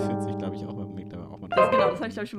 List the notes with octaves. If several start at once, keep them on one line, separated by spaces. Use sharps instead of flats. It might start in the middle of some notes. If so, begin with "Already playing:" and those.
Already playing: G#2 G3
F5
C5 D#5
C5
B4 D5